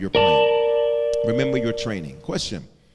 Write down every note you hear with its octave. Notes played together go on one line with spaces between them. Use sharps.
A#4 D5 A5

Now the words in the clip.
your plan? Remember your training. Question